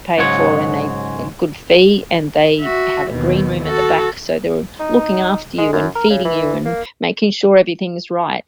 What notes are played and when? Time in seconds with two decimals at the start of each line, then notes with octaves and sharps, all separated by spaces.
0.18 G#2 C#3 F#3 G#3 C#5
2.61 F#4 E5
3.11 D#2 B2
3.64 F#4 A4
4.80 D#4
5.58 G#3
5.73 F#2
5.95 A#4
6.10 C#3
6.25 E3
6.65 A#3